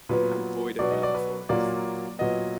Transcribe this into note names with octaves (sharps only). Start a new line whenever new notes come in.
A#2 F#3 B3 B4
B2 F#3 B3 D5
D#5
D5
B4
A#2 F#3 A#3 D5
A#2 F#3 B3 D#5